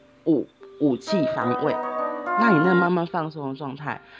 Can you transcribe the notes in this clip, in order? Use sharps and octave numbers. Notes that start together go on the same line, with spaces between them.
D#4
B3
D#4
C#5
D4
F4
C#4
A#4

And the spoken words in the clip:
武武器防卫。那你那慢慢放松的状态，